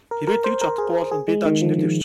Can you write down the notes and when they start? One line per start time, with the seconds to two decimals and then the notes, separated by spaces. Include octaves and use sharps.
0.11 A#4
0.27 A#4
0.44 C5
0.61 A#4
0.78 G#4
1.11 G#4
1.28 G#3
1.45 D#3
1.62 F3
1.78 D#3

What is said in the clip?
Хэрвээ тэгж чадахгүй бол энэ би дааж нэр дэвшиж